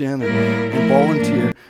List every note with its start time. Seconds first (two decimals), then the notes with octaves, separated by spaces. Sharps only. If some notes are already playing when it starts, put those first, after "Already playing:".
0.22 A2 G3 A#3 E4 A#4
0.70 F3 A3 E4 A#4
1.17 A2 F3 A#3 D4